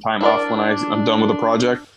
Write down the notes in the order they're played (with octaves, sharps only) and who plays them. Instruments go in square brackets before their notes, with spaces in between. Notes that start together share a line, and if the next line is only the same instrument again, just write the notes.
[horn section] D4 [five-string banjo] E4 A#4 D5